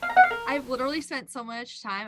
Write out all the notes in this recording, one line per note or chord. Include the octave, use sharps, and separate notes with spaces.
F5
A#5
F#5
F5
A#4